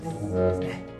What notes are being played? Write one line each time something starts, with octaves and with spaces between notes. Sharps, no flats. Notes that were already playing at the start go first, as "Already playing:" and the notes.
E3
A2
G#2
F#2